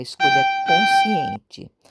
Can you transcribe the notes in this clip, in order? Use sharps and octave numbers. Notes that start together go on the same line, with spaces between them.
G5
G5